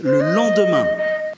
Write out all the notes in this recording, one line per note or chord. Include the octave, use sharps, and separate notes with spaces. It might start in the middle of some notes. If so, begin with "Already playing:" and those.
C5
D#5
D#5